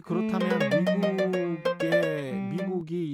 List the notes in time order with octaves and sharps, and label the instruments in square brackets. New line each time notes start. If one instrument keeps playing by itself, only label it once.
[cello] A3
[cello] G#3 [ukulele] C5
[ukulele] B4
C#5
[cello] F#3 [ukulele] D5
[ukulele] D#5
[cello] F3 [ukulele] D#5
[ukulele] D5
[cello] F3 [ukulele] C#5
[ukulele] C5
C#5
D5
C#5
[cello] G3
[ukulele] D5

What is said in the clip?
그렇다면 미국의 미국이